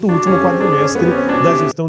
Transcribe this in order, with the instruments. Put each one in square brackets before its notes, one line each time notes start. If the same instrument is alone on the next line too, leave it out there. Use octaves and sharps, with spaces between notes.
[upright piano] D4 [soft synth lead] F#4
[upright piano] C#4 [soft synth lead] G4
[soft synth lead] A4
[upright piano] C4 [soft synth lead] G#4
[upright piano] D4 [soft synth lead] G#4
[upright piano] C#4 [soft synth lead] G#4
[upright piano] B3
[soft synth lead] G4
[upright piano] C4
C#4
[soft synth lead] F#4
[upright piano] D4
[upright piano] E4 [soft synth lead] G4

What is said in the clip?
do último quadrimestre da gestão